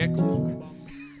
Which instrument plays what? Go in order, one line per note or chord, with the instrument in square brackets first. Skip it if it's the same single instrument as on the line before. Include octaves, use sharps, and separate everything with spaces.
[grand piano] B2 [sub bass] E3
[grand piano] F#3 C#4 E4 A4
[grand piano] B2 [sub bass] D3
[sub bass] E3